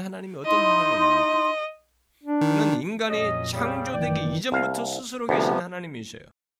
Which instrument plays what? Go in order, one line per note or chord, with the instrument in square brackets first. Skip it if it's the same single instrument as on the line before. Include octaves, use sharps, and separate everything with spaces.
[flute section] D#4 E4 C6 [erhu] D#5
[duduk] D4
[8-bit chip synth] D#3
[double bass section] F2 A#2 [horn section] F#3 C#4 D#5
[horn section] C#3 G3
[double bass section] F#1 D#3 E3 [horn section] D5 G5
[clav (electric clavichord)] C2 F5
[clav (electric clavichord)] D2 [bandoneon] C3 F3 B3